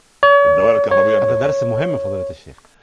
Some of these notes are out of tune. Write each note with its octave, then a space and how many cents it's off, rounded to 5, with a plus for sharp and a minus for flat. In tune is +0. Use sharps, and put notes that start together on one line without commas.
C#5 +40
C#5 -10